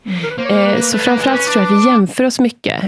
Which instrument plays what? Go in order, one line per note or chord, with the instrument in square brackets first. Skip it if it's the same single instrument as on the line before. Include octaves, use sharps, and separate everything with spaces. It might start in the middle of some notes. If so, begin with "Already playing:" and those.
[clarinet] A#4
B4
[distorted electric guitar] A#3 [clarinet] C5
[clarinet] C#5
C5
B4
B4
[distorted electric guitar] A3 [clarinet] B4
[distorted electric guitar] A#3
G#3
C#4
D4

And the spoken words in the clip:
Mm. Eh, så framförallt så tror jag att vi jämför oss mycket.